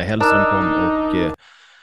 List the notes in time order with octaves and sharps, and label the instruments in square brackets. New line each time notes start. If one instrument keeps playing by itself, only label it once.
[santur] D4 A#4 E6 [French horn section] D#4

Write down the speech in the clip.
Hellström kom och eh,